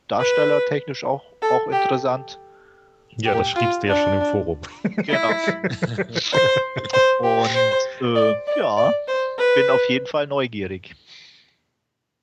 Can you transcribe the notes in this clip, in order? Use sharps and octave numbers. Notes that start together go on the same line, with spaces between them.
B4
A4
G4
G4
F4
D4
E4
C5
C5
G4
C5
D5
D5
D5
C5
B4